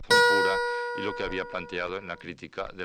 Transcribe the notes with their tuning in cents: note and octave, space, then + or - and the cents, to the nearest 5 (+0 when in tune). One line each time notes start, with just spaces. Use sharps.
B4 -45